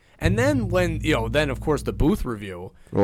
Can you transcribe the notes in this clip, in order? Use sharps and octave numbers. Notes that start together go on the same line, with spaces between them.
A#1 G#2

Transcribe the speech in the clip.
And then when you know, then of course the booth review, Oh.